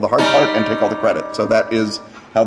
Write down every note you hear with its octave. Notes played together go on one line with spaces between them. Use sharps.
G3 C#4 D#4